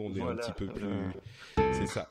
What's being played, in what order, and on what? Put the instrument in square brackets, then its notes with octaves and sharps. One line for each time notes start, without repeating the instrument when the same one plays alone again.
[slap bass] C2 F2 B2 [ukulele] A4